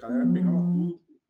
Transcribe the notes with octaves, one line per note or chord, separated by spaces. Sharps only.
B3
F3
F#3
F3